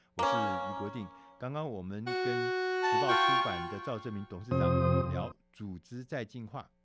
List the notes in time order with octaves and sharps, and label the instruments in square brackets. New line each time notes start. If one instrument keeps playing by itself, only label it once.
[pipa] A#3 C#4
[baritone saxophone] F#4
[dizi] A5
[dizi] F4 [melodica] G5 C#6
[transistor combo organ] F2 C3 C5 D#6